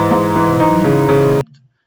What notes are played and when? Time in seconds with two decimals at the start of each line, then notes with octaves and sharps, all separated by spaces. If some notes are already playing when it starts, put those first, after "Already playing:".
Already playing: G#2 E3
0.11 G#2
0.36 E3
0.60 D#4
0.84 C#3
1.09 C#3